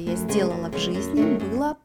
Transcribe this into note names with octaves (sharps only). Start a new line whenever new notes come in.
F#2 A3
C#3 G#3 B3
F#2
C#3 G#3 B3
F#2 C#4
D#3 F#3 A3
F#2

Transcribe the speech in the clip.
я сделала в жизни, было